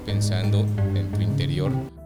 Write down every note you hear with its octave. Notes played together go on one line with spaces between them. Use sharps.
G#2
G#2
G2
G#2
C#3
D3
C3